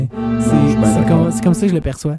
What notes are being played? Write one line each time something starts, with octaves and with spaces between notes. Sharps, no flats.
C#2 A#2 A3 G4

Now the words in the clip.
Non, je C'est suis bien c'est d'accord. comme, c'est comme ça que je le perçois.